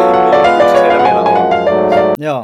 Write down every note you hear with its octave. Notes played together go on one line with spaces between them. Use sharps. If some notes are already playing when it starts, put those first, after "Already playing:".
Already playing: F#3 B3 F4 A4 C#5
F#5
D5
G#3 B3 F4 B4 F5
D5
C#5
F5
F#5
F#2 F3 G#3 G#5
G#5
F#5
F5
G#2 F#3 A3 D5
F5
D5